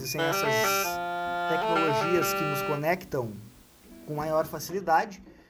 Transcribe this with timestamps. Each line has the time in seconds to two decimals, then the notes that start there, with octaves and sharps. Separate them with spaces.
0.19 E3
0.32 G3
0.45 A3
0.64 G3
0.84 F3
1.62 A3
1.75 G3
1.88 A3
2.01 G3
2.21 G3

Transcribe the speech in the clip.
e sem essas tecnologias que nos conectam com maior facilidade.